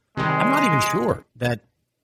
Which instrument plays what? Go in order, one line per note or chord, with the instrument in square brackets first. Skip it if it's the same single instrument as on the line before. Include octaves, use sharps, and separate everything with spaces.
[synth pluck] C3 D#3 G3 [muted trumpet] G#3